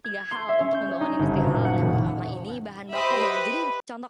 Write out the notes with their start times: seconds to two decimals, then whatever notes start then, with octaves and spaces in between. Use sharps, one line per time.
0.04 G#6
0.31 C6
0.49 E5
0.60 C#4
0.74 G6
0.89 C#5
1.01 D#4
1.19 G1
1.32 F#1
1.44 A#2
1.65 F#5
1.79 E1
2.90 G4 C5 D#5 E5 B5
3.23 B4